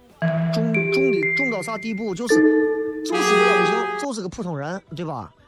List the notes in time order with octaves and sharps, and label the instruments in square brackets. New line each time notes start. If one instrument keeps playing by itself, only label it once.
[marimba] E3
[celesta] G4 D7
C7
D#4 A4 A6
[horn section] F#3 A#3 G4 G#4